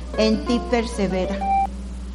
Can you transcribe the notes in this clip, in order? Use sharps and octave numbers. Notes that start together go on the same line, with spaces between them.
C#5
D4
F4
B4
C#5
F#4
D5
G5